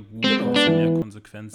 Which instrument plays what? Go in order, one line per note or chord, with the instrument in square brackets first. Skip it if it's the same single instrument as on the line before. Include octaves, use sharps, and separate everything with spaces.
[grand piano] G#3 [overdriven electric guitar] C4
[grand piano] B3
[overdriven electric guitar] D4
[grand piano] E3